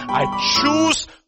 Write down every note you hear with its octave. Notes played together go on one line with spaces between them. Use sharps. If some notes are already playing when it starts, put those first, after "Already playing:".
Already playing: B2 C#6
G3 G5 B5
B5 D6
A2 C#6 E6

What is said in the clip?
I choose